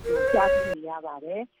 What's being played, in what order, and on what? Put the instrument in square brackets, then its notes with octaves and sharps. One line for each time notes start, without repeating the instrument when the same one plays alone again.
[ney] A#4
C5
C#5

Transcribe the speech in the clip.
ကြားပြီးနေရပါတယ်။